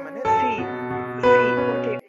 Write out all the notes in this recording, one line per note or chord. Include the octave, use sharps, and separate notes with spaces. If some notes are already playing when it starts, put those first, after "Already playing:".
Already playing: C#4
F#2 A4
B2
B2
B2 B4
C#4